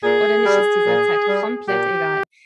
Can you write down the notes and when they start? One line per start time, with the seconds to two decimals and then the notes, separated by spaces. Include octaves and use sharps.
0.03 A#2 G#4
0.44 G3
0.85 A#2
1.27 G3
1.67 A#2 G4